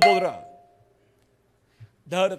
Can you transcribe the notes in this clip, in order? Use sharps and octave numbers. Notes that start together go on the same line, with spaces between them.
F5